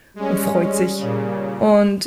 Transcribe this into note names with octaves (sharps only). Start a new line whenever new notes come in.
G3 G#3 C#4
A#2 C#3